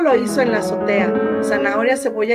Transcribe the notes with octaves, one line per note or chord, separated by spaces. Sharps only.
G#3
E3
F#3
F#3
G#3
A3
C4
D#4
C#4
C#4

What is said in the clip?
lo hizo en la azotea, zanahoria, cebolla,